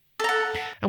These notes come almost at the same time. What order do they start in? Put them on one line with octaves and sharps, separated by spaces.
A4 A#5 F#5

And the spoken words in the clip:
Há